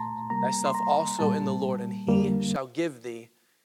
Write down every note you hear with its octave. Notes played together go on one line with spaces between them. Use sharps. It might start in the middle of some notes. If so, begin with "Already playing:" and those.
Already playing: A#2 A3 A5 A#5 C6
C3 G3 A#3 A#5
C6
A#5
A#2 G3 A#3 A5
F2 D3 G3 A#3